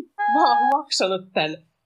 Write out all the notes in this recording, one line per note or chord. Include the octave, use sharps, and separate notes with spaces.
G#5